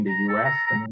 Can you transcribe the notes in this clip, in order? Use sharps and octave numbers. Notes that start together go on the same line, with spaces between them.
A#5
A4
A#5
A#5